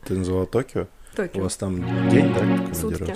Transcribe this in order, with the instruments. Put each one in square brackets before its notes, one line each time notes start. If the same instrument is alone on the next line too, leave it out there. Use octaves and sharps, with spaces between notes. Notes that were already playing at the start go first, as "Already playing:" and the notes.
[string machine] A#2 F#3 C#4